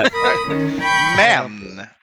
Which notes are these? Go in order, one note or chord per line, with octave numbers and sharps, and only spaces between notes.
A#4 B5 D#6
D#3 C#4
G5 B5 C#6 G6